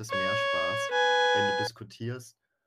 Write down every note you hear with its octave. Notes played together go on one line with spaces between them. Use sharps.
C#5
B4 G#5